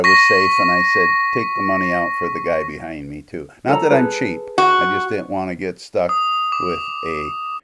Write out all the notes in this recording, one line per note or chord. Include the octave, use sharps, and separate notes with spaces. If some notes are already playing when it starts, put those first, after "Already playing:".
C#6 A#6 B6
A4 A#5
G#4 A4 B4
F#4
D#6
D6